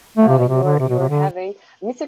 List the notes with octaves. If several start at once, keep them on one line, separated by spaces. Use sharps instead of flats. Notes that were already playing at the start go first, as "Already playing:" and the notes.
A3
C3
B2
C3
D3
C3
B2
C3
D3